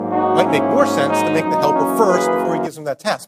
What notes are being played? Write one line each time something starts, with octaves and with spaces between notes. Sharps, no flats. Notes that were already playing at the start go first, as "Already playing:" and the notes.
Already playing: G#2 F#3 A#3
D#4 F#4
C#4 E4
C#4
D#4
F#2 E3 A#3 D#4
C#4
G#4 B4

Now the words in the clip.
Might make more sense to make the helper first before he gives him that task,